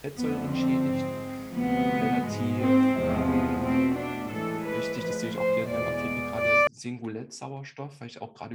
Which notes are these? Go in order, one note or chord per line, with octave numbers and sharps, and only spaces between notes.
F2 D3 F3 A3 B3
C4
G#2 G#3
D2 C3 F3 B3
G#2 G#3
C4
E2 C3 F3 G#3
B3
B2 A3 C4
D4
A2 E3 G#3 A4
B4
A2 F3 G#3 B4
C5
E2 B2 G#3 D5
D5